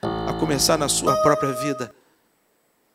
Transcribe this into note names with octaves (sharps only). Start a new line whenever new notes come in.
A1
D#5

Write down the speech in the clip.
a começar na sua própria vida,